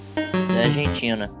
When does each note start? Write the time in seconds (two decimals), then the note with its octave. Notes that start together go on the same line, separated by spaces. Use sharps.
0.17 D#4
0.34 F#3
0.49 F#3
0.64 D3
0.85 F2